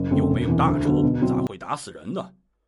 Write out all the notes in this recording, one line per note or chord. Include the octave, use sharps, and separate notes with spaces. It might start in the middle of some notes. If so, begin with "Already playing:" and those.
Already playing: F#1
F#2 D3 A3 C4
E1
E2 C3
D2
D3 F#3 B3
B2
F#3 C4 E4